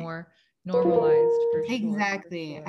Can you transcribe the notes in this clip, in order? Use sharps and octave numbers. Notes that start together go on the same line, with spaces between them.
B4
F4
A#4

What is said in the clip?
more normalized for sure exactly for sure.